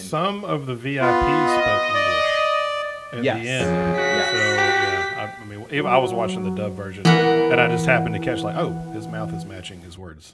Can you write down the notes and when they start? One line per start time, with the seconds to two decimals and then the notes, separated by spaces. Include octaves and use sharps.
1.01 B3 F4
1.47 D#5
1.94 D5
3.59 F2 C#3
3.98 F#4 B6
4.58 G4
5.79 F#3
7.05 E3 B3 A#4 F#5